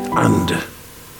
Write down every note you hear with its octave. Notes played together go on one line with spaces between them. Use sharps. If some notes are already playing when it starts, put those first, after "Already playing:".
Already playing: G3 B3 G5
E3 B5